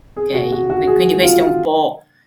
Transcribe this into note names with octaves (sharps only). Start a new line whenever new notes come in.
G#4
F#4
F#4
F#4
G#4
F4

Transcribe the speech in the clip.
ok? Quindi questo è un po'